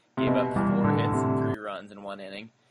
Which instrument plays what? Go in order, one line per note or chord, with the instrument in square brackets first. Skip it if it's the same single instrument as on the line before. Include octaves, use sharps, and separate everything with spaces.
[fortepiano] C3
[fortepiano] B2 [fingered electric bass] B3
[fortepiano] E2 [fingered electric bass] G3
[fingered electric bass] A2 [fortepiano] D3
[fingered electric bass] A2 [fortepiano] C3